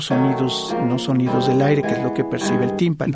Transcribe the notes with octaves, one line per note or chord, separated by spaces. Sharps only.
D#3 F#3 A3 C#4
G#2 F3 A#3
G2 D#3 G3 C4
E3 G#3 B3
G2 D#3 G#3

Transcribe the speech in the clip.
sonidos, no sonidos del aire, que es lo que percibe el tímpano.